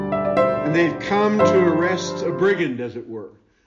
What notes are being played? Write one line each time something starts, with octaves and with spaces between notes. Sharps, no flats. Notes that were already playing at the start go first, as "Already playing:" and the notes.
Already playing: D2 D3 G3 D5
E5
D5
C5 E5
G2 F3 C5 E5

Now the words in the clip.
And they've come to arrest a brigand, as it were.